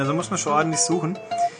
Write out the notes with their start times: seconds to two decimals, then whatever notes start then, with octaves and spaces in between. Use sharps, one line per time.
0.04 C#5
0.20 A2
0.47 G#3
0.61 F4
0.73 B4
0.91 A4
1.15 E5
1.31 F5